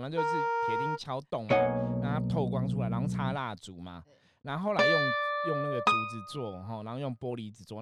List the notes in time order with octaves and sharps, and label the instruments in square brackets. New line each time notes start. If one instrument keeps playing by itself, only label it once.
[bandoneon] A#4
[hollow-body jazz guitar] B1 A#3 C#5 D#5 F#5 G#5
[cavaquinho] D5
D#6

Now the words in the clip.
然后就是铁钉敲洞嘛，让它透光出来，然后插蜡烛嘛。然后后来用用那个竹子做，哈，然后用玻璃纸做。